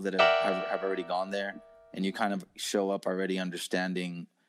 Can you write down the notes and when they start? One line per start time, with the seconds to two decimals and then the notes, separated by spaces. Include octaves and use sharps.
0.19 A#4 D5 E5 F#5 G5